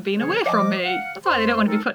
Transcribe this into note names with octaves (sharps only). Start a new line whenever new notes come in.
C#3 E3 F#3 B3 G#4 C#5
F3 D#5 D6
F5 F#5
F2 C5 C6
C4 D#4 A4 A#4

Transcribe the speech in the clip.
been away yeah. from me. That's why they don't want to be put